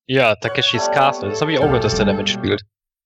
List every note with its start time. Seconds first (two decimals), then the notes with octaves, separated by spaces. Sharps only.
0.44 C#5 F#5
0.74 G3 A3 B3
1.25 A4
1.61 B1 A#2 G4 F5 G5
1.92 G3 G#3
2.24 B2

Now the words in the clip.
Ja, Takeshis Castle. Das habe ich auch gehört, dass der da mitspielt.